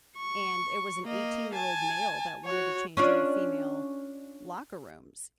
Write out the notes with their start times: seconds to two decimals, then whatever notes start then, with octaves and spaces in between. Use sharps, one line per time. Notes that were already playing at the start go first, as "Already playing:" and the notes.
0.17 C#6
1.04 A#3 D#5
1.54 G#5 A5
2.44 F#4 C#5
2.97 C#4 D4 F4